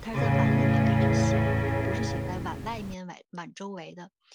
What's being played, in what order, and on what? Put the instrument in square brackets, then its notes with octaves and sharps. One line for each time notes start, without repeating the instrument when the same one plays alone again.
[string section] E2 A2 C#3